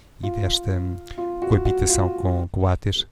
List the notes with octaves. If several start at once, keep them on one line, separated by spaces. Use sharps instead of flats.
F4
F4
F#4
F#4
F4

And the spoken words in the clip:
e desta hum, coabitação com, com o Ates.